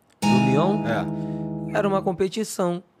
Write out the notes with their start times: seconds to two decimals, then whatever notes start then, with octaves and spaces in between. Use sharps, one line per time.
0.22 D#2 E3 G#3 B4 G#5 A#5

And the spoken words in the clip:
Do Mion, É. Era uma competição.